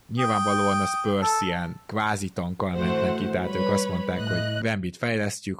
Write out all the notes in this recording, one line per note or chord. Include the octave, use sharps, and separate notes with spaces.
G5 D#6
A4
G#1 E3 A3 F#4 C5 F#5
G3 B4 C#5 B5
A2 D#5 F#6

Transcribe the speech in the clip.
Nyilvánvalóan a Spurs ilyen kvázi tankkal ment neki, tehát ők azt mondták, hogy Vembit fejlesztjük,